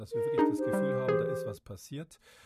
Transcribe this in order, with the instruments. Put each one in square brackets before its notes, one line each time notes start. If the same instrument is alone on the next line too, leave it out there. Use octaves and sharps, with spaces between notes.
[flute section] A#4
[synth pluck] D4 D#4 G#4
[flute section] G4 C5
[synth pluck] G3
E3 G#4